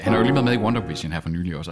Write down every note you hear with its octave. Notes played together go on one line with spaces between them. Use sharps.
A#2 F#3 A#3 C#4